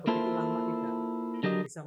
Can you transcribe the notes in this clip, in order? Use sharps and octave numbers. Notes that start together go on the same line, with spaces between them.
A#3 E4 F4 A4 A#4 C5
D3 F#3 G4 A#4 D#5